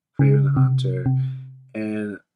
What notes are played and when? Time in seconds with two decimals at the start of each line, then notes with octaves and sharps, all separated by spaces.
0.19 C#3
0.57 C3
1.06 C3